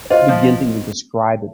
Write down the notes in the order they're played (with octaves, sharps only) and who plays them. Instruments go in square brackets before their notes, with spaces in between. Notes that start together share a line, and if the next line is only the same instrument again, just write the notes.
[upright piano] F4 [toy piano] C5 D#5
[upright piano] F3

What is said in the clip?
begin to even describe it.